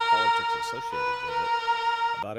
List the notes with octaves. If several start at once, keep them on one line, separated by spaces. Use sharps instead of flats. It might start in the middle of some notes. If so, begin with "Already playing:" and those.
Already playing: A#4
B4
A#4